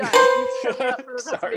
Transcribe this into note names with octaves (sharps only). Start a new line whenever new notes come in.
B4 C5